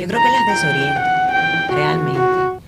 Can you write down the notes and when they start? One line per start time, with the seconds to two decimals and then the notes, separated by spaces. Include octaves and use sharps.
0.15 A#5
0.51 G5
1.00 F#5
1.33 G5
1.73 F#4
2.15 F#4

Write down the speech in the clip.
Yo creo que las desorienta, realmente.